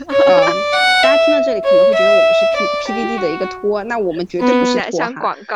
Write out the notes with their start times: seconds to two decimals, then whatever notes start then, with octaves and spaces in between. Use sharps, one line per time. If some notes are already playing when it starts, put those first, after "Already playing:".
0.11 C#5
0.42 D5
0.73 F#5
1.03 E5
1.65 C#5
1.95 E5
2.56 D5
2.87 G4
3.18 F#4
4.41 B3